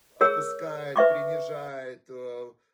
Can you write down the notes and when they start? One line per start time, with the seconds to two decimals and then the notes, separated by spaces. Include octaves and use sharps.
0.21 G#4 A#4 C#5 E6
0.96 B4 E5 C#6 D6